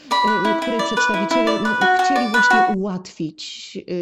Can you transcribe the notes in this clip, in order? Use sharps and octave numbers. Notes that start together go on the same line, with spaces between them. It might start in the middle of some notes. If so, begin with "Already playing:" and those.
D5 B5
B4
E4
E4
D5
B4
E4
E4
D5
B4
F#4
F#4
D5
B4
F#4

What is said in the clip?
e, której przedstawiciele no, chcieli właśnie ułatwić,